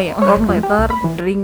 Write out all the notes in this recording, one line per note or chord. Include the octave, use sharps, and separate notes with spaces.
C#5
G#1
F2
G4
C2
B5
E3